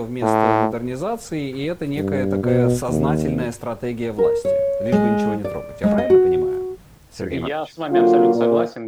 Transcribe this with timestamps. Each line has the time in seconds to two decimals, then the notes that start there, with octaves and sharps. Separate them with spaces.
0.22 A2
1.97 G2
2.43 B2
2.89 D#2
4.18 A#4
4.45 C#5
4.92 G#3
5.44 D5
5.83 G#3
5.98 D#5
6.10 F#4
7.91 D3 F#3 A#3 F4
8.35 A#2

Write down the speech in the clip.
вместо модернизации, и это некая такая сознательная стратегия власти. Лишь бы ничего не трогать. Я правильно понимаю? Сергей Я с вами абсолютно согласен.